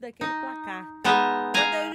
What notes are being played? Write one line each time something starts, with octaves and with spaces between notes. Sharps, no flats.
D#4
G#3 B3 D#4 D#5 E5
F5 G#5 A#5